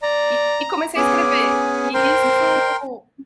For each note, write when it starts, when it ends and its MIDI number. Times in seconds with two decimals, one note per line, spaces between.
0.02 0.67 74
0.02 0.85 82
0.96 1.89 59
0.96 1.89 61
0.96 1.89 68
0.96 1.62 86
1.94 2.76 70
1.94 2.76 72
1.94 2.76 79
1.94 2.76 84